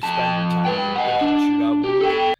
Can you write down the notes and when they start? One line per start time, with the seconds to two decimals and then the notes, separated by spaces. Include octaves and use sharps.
0.03 F2 A5
0.65 B4 G5
0.96 D#5 F#5
1.21 D4
1.84 G4
2.01 A4 G5